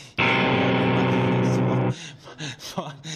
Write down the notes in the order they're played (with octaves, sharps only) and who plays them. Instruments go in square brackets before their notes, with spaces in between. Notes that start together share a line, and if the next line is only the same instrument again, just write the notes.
[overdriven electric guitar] B1 C3